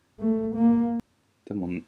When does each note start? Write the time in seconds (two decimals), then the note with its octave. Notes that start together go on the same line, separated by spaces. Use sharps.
0.19 A3
0.55 A#3